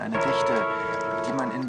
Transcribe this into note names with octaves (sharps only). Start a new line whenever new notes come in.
E4 A4 A#4 C#5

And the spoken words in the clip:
eine Dichte, die man in